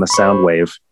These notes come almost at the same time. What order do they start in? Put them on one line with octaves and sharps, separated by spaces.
B5 C#6 C5